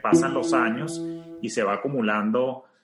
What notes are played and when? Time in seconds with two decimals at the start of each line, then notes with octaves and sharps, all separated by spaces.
0.12 E3